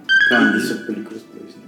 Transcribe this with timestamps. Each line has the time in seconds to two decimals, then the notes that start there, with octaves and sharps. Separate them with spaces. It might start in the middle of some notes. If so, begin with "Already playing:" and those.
0.09 G6
0.21 G#6
0.32 F#6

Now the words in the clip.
Con... Hizo películas para Disney.